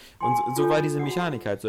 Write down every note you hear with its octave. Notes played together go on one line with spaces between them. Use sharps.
G#4 G#5 C6
F4 A4 C#5
F#4 F#5